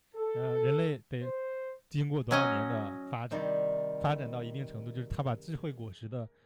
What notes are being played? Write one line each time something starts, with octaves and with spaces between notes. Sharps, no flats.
A4
C5
F#3 C#4 D#5
C3 D#3 G3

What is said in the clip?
呃，人类得经过多少年的发展，发展到一定程度，就是他把智慧果实的